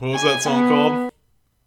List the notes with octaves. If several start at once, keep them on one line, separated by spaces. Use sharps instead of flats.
G#5
B3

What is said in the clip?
What was that song called?